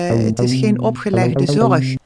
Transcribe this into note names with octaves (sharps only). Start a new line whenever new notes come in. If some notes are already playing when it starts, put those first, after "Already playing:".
A#2
A2
B2
C3
B2
A#2
B2
C#3
D3
C3